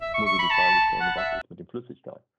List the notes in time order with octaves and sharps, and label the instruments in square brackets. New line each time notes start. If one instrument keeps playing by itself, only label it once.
[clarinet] E5
C#6
C#6
B5
A5
F#5
E5